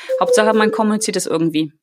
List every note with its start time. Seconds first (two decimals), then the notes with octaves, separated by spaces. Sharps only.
0.09 C5
0.27 B4
0.53 A4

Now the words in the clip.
Hauptsache, man kommuniziert es irgendwie.